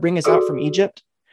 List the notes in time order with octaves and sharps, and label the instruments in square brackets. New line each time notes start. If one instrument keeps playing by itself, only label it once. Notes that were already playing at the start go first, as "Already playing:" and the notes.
[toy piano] F#4 G#4 A4 D5 D#6 E6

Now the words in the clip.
bring us out from Egypt?